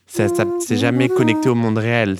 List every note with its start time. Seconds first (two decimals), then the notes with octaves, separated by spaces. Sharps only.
0.15 F4
0.68 B3
0.80 C#4
0.94 C#4
1.08 F#4
1.21 D#4